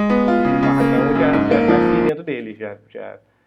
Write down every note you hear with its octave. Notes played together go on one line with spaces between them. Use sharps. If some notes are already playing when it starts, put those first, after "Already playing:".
Already playing: G#3
B3
F4
C#3
C#3
A#3
C#3
F#2
G#2
A#3
F3